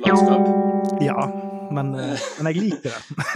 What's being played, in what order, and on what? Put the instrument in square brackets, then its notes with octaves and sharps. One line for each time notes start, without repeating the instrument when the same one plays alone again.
[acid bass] G3 [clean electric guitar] G#3 F#4